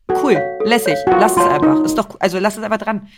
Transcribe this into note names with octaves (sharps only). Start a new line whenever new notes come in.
F#4 A4
C#5 F5
A4
C#5 F5
F#4
F4 A#4
F4 C#5 A5 C6
D#4 A#4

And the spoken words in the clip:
Cool, lässig, lass es einfach. Ist doch, also lass es einfach dran.